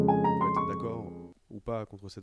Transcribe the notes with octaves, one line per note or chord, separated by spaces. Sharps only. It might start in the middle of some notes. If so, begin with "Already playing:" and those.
Already playing: F2 C#3 G#3
G#5
A#5
C6
C#6